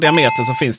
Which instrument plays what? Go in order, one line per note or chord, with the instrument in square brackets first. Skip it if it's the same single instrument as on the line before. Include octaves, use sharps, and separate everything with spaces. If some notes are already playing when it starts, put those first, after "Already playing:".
[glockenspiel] A5
C7
A5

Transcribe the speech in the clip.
diameter. Så finns